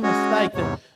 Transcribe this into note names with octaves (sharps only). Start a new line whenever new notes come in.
G#3 C#4 F#4 C#5 D#5
E2 G#2 C3 C#5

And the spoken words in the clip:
mistake that